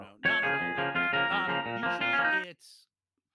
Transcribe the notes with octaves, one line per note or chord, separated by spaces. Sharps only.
F2 C#5
C#3 F3 A#3 G#4
F2
C#3 F3 A#3
F2 F4
C#3 F3 A#3 A#4
F2
C#3 F3 A#3
A#2
F3 A#3
A#2 F4
C#4
F3 A#3
D#4